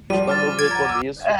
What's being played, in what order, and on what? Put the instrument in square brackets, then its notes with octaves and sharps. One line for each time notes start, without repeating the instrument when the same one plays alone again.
[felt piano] F3 [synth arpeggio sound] G3 [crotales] D#7
[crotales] D6 F6 A6
[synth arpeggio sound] G#6 [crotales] D7
[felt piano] F#5 A#5
D6 E6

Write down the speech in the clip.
buscando um novo recomeço.